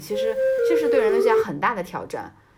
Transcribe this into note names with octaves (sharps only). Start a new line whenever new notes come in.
C5
C5
A#4
A#4
A4
G4
A4